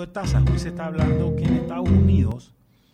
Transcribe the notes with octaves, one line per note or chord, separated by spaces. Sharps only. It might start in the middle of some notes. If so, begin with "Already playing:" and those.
C2
F3
E1 D#3
F3 B3
F1 G3